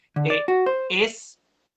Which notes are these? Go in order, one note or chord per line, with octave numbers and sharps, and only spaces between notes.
D3
D5
F#4
C5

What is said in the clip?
Eh, es